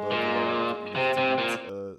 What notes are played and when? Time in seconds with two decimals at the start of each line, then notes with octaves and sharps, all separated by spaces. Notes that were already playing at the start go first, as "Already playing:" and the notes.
Already playing: G#3
0.11 A#2
0.95 C3 C4
1.17 C3
1.38 A#2